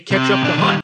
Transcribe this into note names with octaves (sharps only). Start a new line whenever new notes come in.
C3
B1 D4
D#3 G3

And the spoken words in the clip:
catch up the hunt.